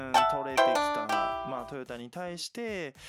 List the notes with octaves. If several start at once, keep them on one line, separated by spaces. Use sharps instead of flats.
E5 F#5 G5 A5
B2 E4 C5 G5
D4
E4 G4